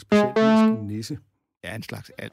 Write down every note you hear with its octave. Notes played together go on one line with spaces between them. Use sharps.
G#3
A3